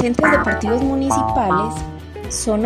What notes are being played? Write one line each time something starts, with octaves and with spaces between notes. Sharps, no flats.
B2 F3 G#3 B3 D4 D#4
F#4 A4 D5 E5 F#5 G5
G#4 A#4 F#5 G5
A2
D#3
G#4